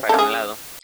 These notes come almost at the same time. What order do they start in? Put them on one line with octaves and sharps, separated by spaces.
A4 C#4 G#4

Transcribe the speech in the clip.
para un lado.